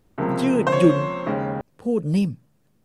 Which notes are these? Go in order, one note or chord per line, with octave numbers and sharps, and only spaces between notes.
C#2 C3 F3 A#3
C5
C#5
D#2 C#3 G#3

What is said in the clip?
ยืดหยุ่นพูดนิ่ม